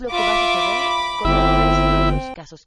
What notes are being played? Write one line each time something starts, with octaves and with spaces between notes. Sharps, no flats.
F4 E5 B5 D6
G1 C4 E4 E5 G5